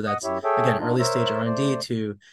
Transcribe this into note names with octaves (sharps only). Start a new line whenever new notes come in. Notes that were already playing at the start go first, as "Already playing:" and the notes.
D#5 F#5 D#6
F#2 E4 G4 C#5 E5
G#4 A4 C#5 E5 G5
B3 D4 D#4 F4
A#4 C5 C#5 E5 E6
A3 C5 D5